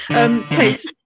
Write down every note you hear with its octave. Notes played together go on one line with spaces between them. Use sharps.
D3
D3
C3